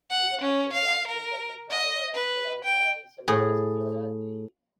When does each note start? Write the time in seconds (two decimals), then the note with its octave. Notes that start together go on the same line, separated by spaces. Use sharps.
0.10 F#5
0.41 C#4
0.72 F5
1.07 A#4
1.70 D#5
2.14 B4
2.64 G5
3.28 A2 G#4